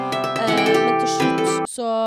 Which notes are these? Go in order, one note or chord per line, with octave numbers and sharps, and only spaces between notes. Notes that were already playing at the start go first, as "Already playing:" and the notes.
Already playing: C3 G3 B3 C5
E5
E5
E5
E3 A3 C4 F#5
G5
A4
G4
E3 G3 C4 B4
A4
G4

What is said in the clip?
Uh, men til slutt så